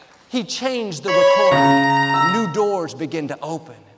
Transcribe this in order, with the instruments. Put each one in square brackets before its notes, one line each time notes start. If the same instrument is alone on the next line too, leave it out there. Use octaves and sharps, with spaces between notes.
[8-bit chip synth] C#5 B5
[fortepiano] C#3 [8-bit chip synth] A#5
[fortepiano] E6